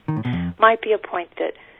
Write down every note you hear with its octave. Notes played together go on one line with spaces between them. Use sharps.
D#3
A2
B2
F2